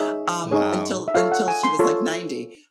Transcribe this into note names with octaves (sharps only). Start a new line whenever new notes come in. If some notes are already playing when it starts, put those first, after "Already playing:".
Already playing: D#4 G#4 C#5 E5
D#4 G#4 C#5
E5
F4 A4 C#5 F5
F#5
G#5
C6
F4 A4 C#5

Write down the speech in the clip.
um, wow. until, until she was like 90.